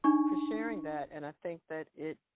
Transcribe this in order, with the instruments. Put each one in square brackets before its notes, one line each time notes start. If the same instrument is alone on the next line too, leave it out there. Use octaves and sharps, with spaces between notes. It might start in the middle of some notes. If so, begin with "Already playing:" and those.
[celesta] D4 D#4 C#6